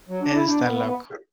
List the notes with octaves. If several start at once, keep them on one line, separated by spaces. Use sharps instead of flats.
F#3
D4
E4
D4
B3
B3
B3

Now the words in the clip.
Él está loco.